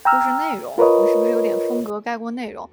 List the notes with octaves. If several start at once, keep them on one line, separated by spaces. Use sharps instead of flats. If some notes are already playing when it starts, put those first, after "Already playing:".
G5 A#5 E6 F6
F4 A#4 B4 C#5 D#5